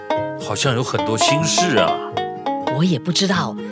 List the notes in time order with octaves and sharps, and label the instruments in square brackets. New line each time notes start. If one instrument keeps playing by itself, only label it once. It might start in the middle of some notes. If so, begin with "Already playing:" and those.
[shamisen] D#4
D4
F4
E4
F4
E4
F4
F#4
C#4
D#4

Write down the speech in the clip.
好像有很多心事啊。我也不知道，